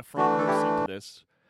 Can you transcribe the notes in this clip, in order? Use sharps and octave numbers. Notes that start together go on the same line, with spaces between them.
E3 A3 D4 F#4
A4
E4 G4